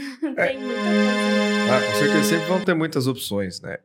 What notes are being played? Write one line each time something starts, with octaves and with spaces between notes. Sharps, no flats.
G#3 C5 A6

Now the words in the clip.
É. Tem muita coisa, né? Zé? Ah, com certeza. Sempre vão ter muitas opções, né?